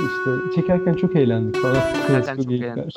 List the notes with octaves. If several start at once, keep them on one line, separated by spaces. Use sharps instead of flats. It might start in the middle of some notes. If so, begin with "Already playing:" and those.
Already playing: F#4
F#4
E4
D4